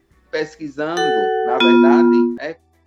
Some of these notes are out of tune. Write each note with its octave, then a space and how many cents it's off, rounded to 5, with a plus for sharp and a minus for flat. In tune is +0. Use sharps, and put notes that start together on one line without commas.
F#4 +20 A4 +5 F#5 +25
B3 -30 F4 +0